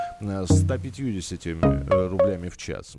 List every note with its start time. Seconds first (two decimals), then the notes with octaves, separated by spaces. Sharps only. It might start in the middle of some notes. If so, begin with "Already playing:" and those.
Already playing: F5
0.50 F#2 D#3
1.63 C#2 C#3 D#5
1.91 C#5
2.19 C#5